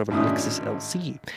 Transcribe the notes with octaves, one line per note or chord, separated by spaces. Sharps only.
G#1 A2 C#4 D4 D#6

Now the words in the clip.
of a Lexus LC.